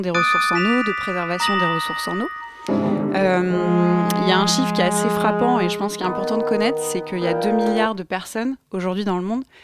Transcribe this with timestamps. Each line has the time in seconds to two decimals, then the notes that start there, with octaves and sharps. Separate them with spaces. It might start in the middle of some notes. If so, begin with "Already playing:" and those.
0.14 D6 D#6 F#6 A6 D7 D#7
0.55 B6 E7 F7
1.40 A#5 D#6 A#6 F#7
2.68 G#2 C#3 F#3 C4 D4 E4
2.83 G#2 D3 D#3 G3 B3
2.99 D3
3.50 F3 G#3
6.01 D#3 B3 A#4
7.21 A#2 A#4 B4 G5